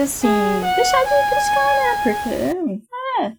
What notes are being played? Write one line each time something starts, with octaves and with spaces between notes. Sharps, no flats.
G#4
F#5
G#5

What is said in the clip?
assim, deixar de criticar, né? Porque, é,